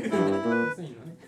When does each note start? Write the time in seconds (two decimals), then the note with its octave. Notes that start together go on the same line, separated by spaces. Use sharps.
0.11 E4
0.17 G2
0.31 E4
0.45 A#2
0.51 B4